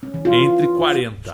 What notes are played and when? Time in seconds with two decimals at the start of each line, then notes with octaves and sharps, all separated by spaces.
0.03 C#4
0.14 E3
0.25 F4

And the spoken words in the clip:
entre 40.